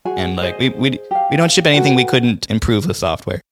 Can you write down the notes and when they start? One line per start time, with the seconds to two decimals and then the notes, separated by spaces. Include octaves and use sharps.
0.05 F#4 G#4 G#5
0.41 G#4 C5 D#5
1.11 G4 F5
1.74 F#4 A4 B4 G5